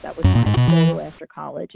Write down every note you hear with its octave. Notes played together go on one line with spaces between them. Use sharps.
F#2
A#2
G#2
B2
E3